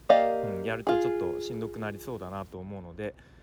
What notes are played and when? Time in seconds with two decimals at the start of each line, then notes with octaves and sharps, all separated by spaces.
0.09 A#3 G4 D5 D#5 F5
0.87 F4 G#4